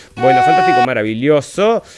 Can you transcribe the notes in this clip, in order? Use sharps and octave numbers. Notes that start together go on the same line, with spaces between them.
F#4